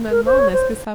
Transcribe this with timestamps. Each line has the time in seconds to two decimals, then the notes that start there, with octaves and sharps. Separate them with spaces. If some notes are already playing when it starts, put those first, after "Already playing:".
0.11 A#4
0.26 C5
0.39 C#5
0.53 C5